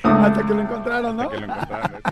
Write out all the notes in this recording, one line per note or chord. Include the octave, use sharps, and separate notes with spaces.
C#2 A3 D#6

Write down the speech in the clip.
Hasta que lo encontraron, ¿no? Hasta que lo encontraron.